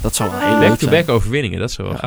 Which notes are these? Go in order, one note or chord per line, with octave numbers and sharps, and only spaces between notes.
A4
B3
D4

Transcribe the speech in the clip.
Dat zou wel heel leuk zijn. Back-to-back overwinningen, dat zou wel Ja.